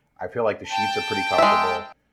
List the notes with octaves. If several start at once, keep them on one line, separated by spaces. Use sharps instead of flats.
G5 A5
G#3 E5